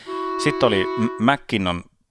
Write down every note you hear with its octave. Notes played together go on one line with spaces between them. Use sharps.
E4 F#4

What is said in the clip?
Sitten oli McKinnon